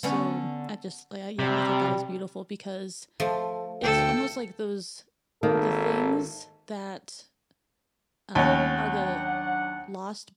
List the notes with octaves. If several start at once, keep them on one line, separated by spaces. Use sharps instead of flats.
D3 B3 C#4
C3 G3
F3 A3
D2 A4 G5
G#1 D#3 A#3 A4
D#2 A3 C4 C#4 F#5
F#3 D4 F#5